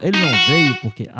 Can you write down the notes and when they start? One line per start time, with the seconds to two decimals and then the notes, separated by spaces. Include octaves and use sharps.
0.14 D#4
0.24 F5
0.33 F#4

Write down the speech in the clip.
ele não veio porque